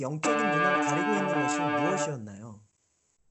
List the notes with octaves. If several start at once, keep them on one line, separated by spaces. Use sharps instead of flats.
D3 D4